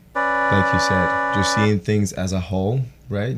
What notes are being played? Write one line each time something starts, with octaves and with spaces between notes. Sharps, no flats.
C#4 B4 D5